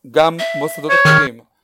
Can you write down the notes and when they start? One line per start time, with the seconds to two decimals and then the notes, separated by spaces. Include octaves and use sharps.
0.39 E5
0.90 C5 C#5
1.05 D#3 F6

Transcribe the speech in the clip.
גם מוסדות אחרים